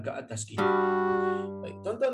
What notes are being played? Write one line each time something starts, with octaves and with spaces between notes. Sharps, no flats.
G2 G3 F#4